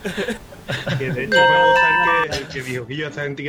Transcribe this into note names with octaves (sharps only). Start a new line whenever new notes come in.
C5 A#5 G6 F#7
A#5 B5 A6 E7
D6